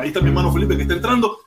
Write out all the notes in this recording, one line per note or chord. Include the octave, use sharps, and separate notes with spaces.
C#2 C#3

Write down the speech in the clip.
Ahí está mi hermano Felipe que está entrando.